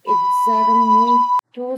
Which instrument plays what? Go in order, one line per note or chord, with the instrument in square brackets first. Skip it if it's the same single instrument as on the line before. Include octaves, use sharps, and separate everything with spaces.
[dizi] B5